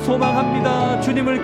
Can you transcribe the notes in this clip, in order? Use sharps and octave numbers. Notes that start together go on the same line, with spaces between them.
A#2 G#5
F3
G#3
A#2 F#5
G#3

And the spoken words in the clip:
소망합니다. 주님을